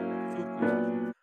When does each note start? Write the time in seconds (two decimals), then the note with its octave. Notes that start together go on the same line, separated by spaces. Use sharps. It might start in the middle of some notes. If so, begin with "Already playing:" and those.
Already playing: F#3 A#3 C#4 E4
0.60 A#2 F#3 B3 D4